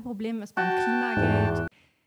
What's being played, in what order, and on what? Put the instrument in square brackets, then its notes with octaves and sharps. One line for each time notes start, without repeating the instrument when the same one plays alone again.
[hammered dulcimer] F#4 [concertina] G5 A5
[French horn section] E2 [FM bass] G#2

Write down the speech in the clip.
Problem ist beim Klimageld,